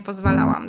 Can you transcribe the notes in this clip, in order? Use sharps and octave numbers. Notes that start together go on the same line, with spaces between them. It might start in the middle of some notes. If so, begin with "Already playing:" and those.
G2 E3 A3 C4